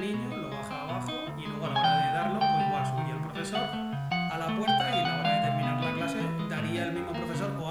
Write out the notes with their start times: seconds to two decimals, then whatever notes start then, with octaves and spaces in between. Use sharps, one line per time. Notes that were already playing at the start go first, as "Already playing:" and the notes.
Already playing: G#3
0.14 B2
0.32 D#4
0.52 G#3
0.71 C4
0.89 B2
1.08 D#4
1.27 D2
1.45 G#3
1.65 C3
1.76 G#5
1.83 E3 G5
2.03 D2
2.22 G#3
2.41 D2 G5
2.60 G3
2.78 C3
2.98 D#3
3.16 D2
3.35 G3
3.55 D2 F#5
3.73 A3
3.93 C#3
4.11 F3 F#5
4.31 D2
4.49 A3
4.68 C3 G5
4.80 F#5
4.88 B3
4.93 F5
5.05 E3 F#5
5.24 G#3 F5
5.43 C3
5.63 B3
5.82 A2 B4
6.01 C#4
6.20 E3
6.39 G#3
6.57 A2
6.76 C#4
6.96 F2
7.14 A#3
7.33 C#3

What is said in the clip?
niño, lo baja abajo y luego a la hora de darlo, pues igual subiría el profesor a la puerta y en la hora de terminar la clase daría el mismo profesor o